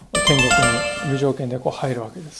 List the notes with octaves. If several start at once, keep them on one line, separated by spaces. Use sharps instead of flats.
D5
C6
A5
F5
D5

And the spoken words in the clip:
天国に無条件でこう入るわけです。